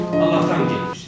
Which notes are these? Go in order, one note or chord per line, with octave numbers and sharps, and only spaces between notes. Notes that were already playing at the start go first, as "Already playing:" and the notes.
Already playing: F3 G#3
D3 D#5
B3
B3 G#4